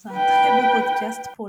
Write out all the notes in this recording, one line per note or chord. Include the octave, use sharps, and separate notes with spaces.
B4 G5